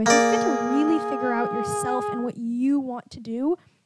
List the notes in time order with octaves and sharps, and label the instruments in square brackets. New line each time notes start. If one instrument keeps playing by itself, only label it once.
[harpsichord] A#3 D5 [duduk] G#4